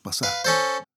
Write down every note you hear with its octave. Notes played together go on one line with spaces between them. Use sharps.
B4 F5
C#4 A4 C5